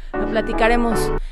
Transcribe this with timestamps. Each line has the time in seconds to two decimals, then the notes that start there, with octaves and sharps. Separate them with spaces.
0.14 A2 E3 G#3 D4 F#4
0.53 E4 G#4
0.91 E2 D3 G#3 F#4 A4